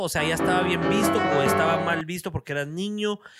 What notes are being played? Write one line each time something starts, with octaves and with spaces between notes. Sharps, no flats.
E2 D4
C#3 E3 G3
E2
C#3 E3 G3
G2 E4
F#4
F#3
G4
G2 A4
F#3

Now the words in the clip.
O sea, ¿ya estaba bien visto o estaba mal visto porque eras niño?